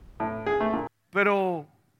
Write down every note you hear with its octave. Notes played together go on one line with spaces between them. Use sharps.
A2
G#4
A3
A#2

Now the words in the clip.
Pero